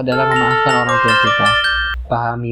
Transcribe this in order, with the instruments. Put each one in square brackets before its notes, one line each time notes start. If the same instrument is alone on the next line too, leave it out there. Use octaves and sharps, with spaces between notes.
[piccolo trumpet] A4 [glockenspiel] F6
[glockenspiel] A#6 F7
F6
A#6 F7
[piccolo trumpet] C5 [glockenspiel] D6
[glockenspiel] F6 A6 E7 G7
[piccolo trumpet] D5 [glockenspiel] D6
[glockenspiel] F6 A6 E7 G7
G6